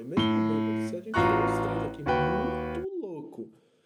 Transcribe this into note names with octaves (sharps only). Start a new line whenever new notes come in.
A2 G7
A1 F4 F#4 A#5 C#6 F#6
D#2 F#4 B4 G5